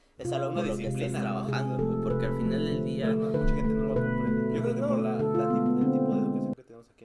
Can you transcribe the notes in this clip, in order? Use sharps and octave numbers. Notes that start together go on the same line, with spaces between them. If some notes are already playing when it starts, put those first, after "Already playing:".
C3 F4
G#3
C3
G#3
C3 G#4
F3 A3 A4
C3 B4
F3 A3
D3
A3
D3 B4
A3
B2 B4
A3
B2
A3
D3 A4
F4
G#3 B3
B3
D3 C4
G#3